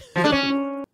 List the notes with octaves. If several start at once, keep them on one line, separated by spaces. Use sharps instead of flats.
F3
D4
C#4